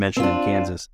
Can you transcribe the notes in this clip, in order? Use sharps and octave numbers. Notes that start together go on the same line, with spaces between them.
C4 D4 F4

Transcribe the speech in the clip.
mentioned in Kansas,